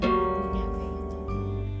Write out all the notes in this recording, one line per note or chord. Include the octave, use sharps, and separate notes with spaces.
F#3 G3 A#3 C#4